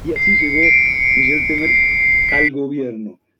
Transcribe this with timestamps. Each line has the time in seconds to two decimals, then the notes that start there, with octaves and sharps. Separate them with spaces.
0.16 C7
0.39 C#7
0.63 D7
0.86 C#7
1.58 C7
2.29 B6